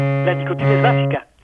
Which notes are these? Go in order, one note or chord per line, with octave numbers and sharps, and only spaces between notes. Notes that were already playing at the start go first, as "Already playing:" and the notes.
Already playing: C#3
C#3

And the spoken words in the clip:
la nicotina es básica,